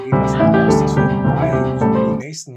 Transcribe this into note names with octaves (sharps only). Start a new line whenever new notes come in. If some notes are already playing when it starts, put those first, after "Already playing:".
Already playing: G4
D2 C3 G3
A1 A2 E3 E4
G4
D2 D3 G3 A4
E2 C3 G3 G4
D2 C3 E3 G3
E4
E2 C3 G3 G4
A1 A2 G3 A4
C5